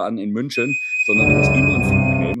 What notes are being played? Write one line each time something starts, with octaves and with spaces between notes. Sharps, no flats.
D#7
C#2 F#2 D3
C2 G2 C3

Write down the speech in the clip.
an in München, sondern du musst immer einen Flug nehmen.